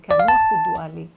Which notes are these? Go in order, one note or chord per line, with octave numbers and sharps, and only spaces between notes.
D5
F5
A5